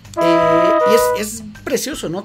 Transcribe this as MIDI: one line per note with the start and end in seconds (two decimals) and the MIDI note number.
0.18 0.76 64
0.18 1.25 75
0.81 1.15 71